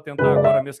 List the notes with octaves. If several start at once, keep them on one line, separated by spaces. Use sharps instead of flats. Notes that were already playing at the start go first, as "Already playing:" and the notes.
F#2 C#3 G#3 B4
D5
E5